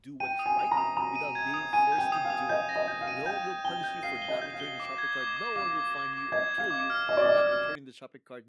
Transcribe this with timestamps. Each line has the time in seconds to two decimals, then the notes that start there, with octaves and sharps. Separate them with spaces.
0.20 G5 D#7
0.39 D#6
0.46 G#5
0.59 D#6
0.71 A#5
0.77 D#6
0.97 A#5 D#6
1.16 D#7
1.35 G#6
1.54 D#6
1.73 G#5 D#7
1.92 G6
1.98 G5
2.12 D#6
2.25 F5
2.30 D#6
2.49 D#5 G6
2.69 A#6
2.76 D#5
2.88 G6
3.01 F5
3.08 D#7
3.26 G5 G6
3.45 G6
3.65 G5 G7
3.84 G6
4.03 F5 C7
4.22 G7
4.28 D#5
4.42 G6
4.54 F5
4.60 G7
4.80 D6
4.98 G#6
5.17 D6
5.37 D6
5.56 F5 D6
5.75 D6
5.94 D6
6.13 D6
6.32 D#5 G#6
6.52 G#6
6.58 F5
6.70 D6
6.90 F6
7.09 D#5 D6
7.17 D5
7.26 D#5 D6
7.47 F6